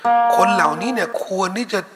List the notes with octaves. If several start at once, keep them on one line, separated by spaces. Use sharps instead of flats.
A#3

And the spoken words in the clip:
คนเหล่านี้เนี่ยควรที่จะ